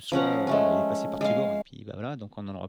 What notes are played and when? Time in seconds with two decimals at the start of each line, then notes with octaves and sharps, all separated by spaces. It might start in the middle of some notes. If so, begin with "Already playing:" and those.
0.12 F3 C#4 F#5 A#5
0.47 G#3 A3 C#4
1.21 G#3 F5